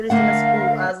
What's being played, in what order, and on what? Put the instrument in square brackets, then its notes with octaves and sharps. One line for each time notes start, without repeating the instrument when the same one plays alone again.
[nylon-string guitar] D3 A3 F#5 [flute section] A#4 F5